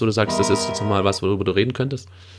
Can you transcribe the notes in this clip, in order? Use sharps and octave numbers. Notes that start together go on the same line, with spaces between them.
E2 G3 A#4 D#5 E5 B5 C6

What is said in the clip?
wo du sagst, das ist jetzt mal was, worüber du reden könntest?